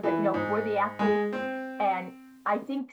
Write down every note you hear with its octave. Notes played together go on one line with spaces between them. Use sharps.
E3
G#2
G#3
C4